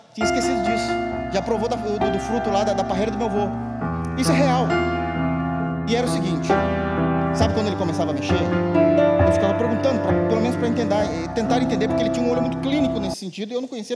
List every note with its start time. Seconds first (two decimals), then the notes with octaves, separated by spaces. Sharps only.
0.21 C2 F4 F5
0.43 F4 F5
0.66 A#2 F4 F5
0.88 F4 F5
1.11 C2
1.56 A#2
2.00 C2 G4 G5
2.46 A#2
2.91 C2
3.36 A#2
3.81 E2
4.25 C3 E3
4.70 E2 F4 F5
5.15 C3 E3
5.60 E2
6.05 C3 E3
6.49 E2 G3 G4
6.95 C3 E3
7.40 G2
7.84 D3
8.29 G2 F3 F4
8.51 F3 F4
8.74 D3 E4
8.97 D4
9.19 G2 E4
9.64 D3
10.09 G2 F3 F4
10.54 D3
10.99 C2
11.44 C3 E3
11.89 C2 E4
12.34 C3 E3
12.78 C2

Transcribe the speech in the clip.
Tinha esquecido disso. Já provou da, do, do, fruto lá da, da parreira do meu avô. Isso é real. E era o seguinte: sabe quando ele começava a mexer? Eu ficava perguntando, pra, pelo menos para tentar entender, porque ele tinha um olho muito clínico nesse sentido e eu não conhecia